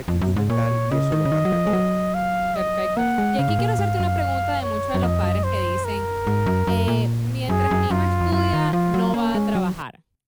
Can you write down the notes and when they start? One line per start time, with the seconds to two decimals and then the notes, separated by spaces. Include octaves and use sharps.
0.08 F2
0.21 F#2
0.36 G#2
0.50 A#2 C#5
0.91 C#3 D#5
1.12 D#3
1.25 C#3
1.32 D#3
1.45 F#3
1.52 F3
1.67 G#3
1.73 F#3
2.14 F5
2.56 D#5
2.97 A#3 F#5
3.18 G#3
3.38 C#3 F5
3.49 G#2
3.59 A#2
3.79 G#2
4.00 F#2
4.62 C#5
4.94 F#2
5.03 F2 D#5
5.23 F#2
5.44 C5
5.85 A#4
6.27 G#2
6.46 F#2
6.67 F#2
6.88 A#2
7.49 F#2 G#4
7.71 F#2
7.91 F#2 F4
8.21 F2
8.32 F#2 F4
8.53 D#3
8.73 F3 F4
8.94 F#3
9.14 A#3 C#4
9.35 G#3
9.55 F#3